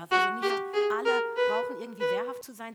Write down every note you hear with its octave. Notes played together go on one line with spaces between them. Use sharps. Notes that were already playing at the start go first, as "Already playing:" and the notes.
F#4
G4
G#4
A#4
B4
B4